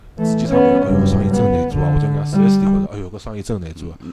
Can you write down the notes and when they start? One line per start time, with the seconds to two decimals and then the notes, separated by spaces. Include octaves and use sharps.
0.18 E3 A3
0.49 B3 C#4
0.87 F#1 G2
1.34 B3
1.75 D3
2.32 G3